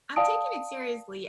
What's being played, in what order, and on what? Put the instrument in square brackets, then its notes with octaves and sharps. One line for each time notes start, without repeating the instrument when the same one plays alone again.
[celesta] D5 F5 G5 A5 D#6 D7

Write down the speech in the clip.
I'm taking it seriously.